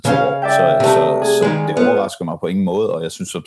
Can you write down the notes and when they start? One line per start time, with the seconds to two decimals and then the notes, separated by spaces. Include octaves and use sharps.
0.05 C#3 C#4 F5
0.42 D5 E5 G5
0.80 C3 A3
1.22 G#4
1.42 D#3 G#3
1.77 B3 F4